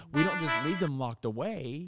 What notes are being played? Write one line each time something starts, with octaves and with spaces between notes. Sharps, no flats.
D4
E4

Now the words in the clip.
We don't just leave them locked away.